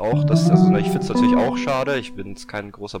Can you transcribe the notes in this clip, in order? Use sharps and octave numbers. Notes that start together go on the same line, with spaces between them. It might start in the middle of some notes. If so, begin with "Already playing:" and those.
D3
E3
F3
F#3
G3
B3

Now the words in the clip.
auch, dass, also na, ich finde es natürlich auch schade. Ich bin jetzt kein großer